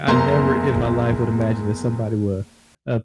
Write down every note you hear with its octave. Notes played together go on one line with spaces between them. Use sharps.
F#1 E2 A#5 C6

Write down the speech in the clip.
I never in my life would imagine that somebody would uh,